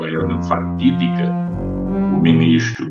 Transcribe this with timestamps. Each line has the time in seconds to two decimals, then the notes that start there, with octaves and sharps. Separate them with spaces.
0.18 F2
0.82 F3
1.51 F#1 F#2
1.88 G3
2.24 A#2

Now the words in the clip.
uma reunião fatídica, o ministro